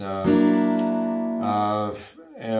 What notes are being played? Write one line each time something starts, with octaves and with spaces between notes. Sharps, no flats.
F#3 A#3 D4 E4